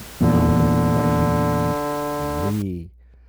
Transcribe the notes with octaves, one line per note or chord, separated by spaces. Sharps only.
E2 A#2 D3